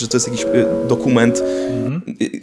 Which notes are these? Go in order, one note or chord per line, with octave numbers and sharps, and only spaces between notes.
A#4
B4
A#3 E4 G#4 C#5
B4
B4
C#4 F#4 C#5
D#5
E5